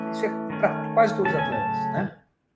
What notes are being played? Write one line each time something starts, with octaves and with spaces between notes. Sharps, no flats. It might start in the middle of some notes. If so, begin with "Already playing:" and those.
Already playing: E3 A3 C#4
D#3 A3 C#4
C#3 F#3 A3 C#4 A5
G#5
A5